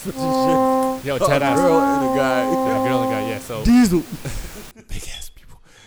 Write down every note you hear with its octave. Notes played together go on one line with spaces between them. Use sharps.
C4
C#4
C#4
C4